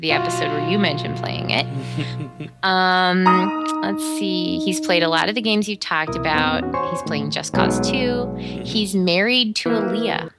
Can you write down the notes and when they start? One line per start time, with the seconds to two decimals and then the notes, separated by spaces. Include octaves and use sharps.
0.10 B1 D#4 F4 F#4
3.26 D#4 A#5 D#6
6.07 C2 B2 E4 A#4 D#6
6.33 E2 A#2 B3 C4 D#4
6.62 C#4 F#4
6.74 C5 C#5 G#5 C6 C#6
7.06 A2 D#3 A3
7.54 B1 G#2 F#3
9.66 E3 A#3